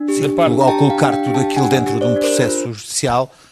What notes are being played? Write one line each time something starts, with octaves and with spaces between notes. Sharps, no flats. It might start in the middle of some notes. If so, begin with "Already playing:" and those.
Already playing: D4
G4
D4
A#5
G4 G5 A5
F5 G5
D4
F5 G5
G4
G5 A5
D4 F#5 G#5
G4
C5 D5
D4
A#4 C5
F4